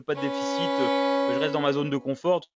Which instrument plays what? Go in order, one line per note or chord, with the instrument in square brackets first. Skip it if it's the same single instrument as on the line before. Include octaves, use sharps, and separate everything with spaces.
[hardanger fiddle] C#4 B4